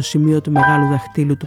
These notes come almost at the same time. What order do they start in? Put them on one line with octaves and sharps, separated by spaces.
G5 B5 G6